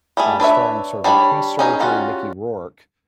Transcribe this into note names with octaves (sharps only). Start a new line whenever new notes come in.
G3 A3 G#4
D4 B4 C#5 E5
G3 D4 C#5 G5 B5
C#4 D#4 G#4
G3 C#4 F4 F#4